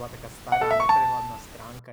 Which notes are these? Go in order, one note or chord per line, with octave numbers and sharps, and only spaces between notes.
F#5
A4
E5
C#6
A5